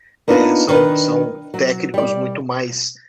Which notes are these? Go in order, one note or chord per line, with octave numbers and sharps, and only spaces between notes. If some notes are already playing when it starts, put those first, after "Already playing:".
A#3 B3 D4 D#4 F4 B4
D#3 D4 B4
F#3
G3 D5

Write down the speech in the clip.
É, são, são técnicos muito mais